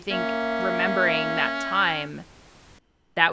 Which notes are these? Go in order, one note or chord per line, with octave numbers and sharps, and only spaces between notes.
A#3 C#4 E5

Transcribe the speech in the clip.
think remembering that time that